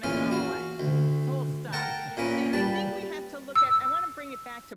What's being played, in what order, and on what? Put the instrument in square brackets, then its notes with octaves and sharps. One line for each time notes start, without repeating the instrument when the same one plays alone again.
[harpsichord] E2 A#2 C#4 F4 F5
F#4 F5
D2
A#4 F#5 G5 A5
A#2 A#3 C#4 B4
G3 B4 A5
[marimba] E6